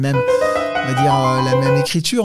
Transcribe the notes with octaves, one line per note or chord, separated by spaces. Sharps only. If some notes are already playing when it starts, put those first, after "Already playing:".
B4
C5
D#5
E5
F#5
G5
B5
C6
B5
C5
B4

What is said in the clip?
même, on va dire, euh, la même écriture